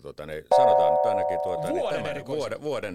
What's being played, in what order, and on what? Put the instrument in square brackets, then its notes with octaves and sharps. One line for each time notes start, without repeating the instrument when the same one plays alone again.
[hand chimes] C5 D5 E5 F#5 A#5